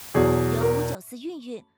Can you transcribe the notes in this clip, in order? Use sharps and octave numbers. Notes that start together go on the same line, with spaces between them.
E2 B2 F#3 G#4
A#4